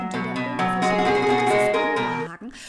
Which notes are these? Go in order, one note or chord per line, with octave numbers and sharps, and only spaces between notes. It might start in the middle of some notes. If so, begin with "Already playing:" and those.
Already playing: F#3
B2
B2
F#3
G#3 F#4
G#4
F#4
B2 G#4
F#4
G#4
B2 F#4
G#4
G#3 F#4
G#3 A#4
B2 A#4